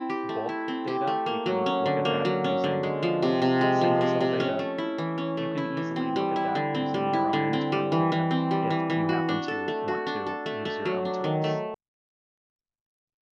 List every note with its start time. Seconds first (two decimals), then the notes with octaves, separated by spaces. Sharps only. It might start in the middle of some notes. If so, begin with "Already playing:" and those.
Already playing: C4 E4
0.10 G4
0.29 A3
0.49 E4
0.68 C4
0.88 G4
1.07 A3
1.26 A#3
1.46 F#3
1.66 C#4
1.86 D3
2.05 A#3
2.25 F#3
2.44 C#4
2.64 D3
2.83 G#3
3.03 F3
3.22 C3
3.42 C3
3.61 G#3
3.81 F3
4.01 C3
4.21 C3
4.40 C#4
4.59 A3
4.78 E4
4.98 E3
5.18 C#4
5.37 A3
5.58 E4
5.77 E3
5.96 C4
6.16 G3
6.36 E4
6.55 D3
6.75 C4
6.94 G3
7.13 E4
7.33 D3
7.53 C4
7.72 G3
7.92 E3
8.12 E3
8.31 C4
8.51 G3
8.70 E3
8.90 E3
9.09 F#4
9.29 D4
9.48 A4
9.68 A3
9.88 F#4
10.07 D4
10.27 A4
10.46 A3
10.65 A3
10.85 F#3
11.05 D4
11.24 D#3
11.44 A3